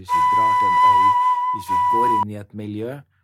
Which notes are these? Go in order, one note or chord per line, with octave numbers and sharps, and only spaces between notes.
B5
B5